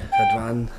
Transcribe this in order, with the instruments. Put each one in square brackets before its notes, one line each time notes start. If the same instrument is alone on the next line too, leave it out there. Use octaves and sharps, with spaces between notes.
[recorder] G5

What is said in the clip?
das waren